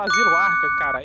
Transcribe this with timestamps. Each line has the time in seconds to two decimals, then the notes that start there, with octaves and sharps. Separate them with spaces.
0.07 F#6
0.10 D6
0.14 C#7